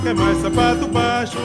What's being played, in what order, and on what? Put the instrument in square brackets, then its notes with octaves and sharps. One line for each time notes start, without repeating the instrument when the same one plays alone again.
[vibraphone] E4